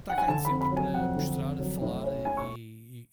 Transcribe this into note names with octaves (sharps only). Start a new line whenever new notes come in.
F#5
G#5
D3 A5
B5
F2
B5
F#3
G#5
F2 F#5
D3
F2
F#3
A2
C#4
A2 G#5
C#6